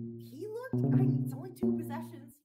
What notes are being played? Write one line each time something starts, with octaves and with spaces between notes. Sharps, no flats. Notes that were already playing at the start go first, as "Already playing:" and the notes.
Already playing: A#2
B2
C#3
B2
A#2